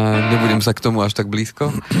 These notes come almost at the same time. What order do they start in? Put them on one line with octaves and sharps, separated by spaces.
D4 A3 F4